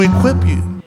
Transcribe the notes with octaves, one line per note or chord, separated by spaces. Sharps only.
F#3
F#2
F2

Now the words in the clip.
equip you